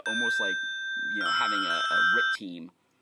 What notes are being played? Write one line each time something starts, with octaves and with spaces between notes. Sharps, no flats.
G6
F6
E6
F6
G6
G6